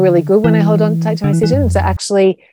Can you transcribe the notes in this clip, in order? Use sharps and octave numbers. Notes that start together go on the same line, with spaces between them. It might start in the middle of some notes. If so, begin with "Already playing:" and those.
Already playing: D3
E3
D3
E3
E3
G2
F2